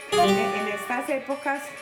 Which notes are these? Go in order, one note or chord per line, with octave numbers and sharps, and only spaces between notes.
G#4
F4
G3
G4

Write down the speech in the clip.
en, en estas épocas,